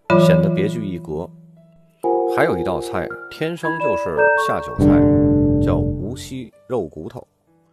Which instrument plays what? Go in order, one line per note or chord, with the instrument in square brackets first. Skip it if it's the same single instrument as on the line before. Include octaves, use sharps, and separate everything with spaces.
[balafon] E3 F#3 F4 C#5 B5
[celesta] F4 G4 A#4 C5 F#5 G#5
F6
E4 B5 G#6
D5 B5 E7
A4 D5 A#5 G6 E7
C#6
[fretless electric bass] F1 G2 B2 D3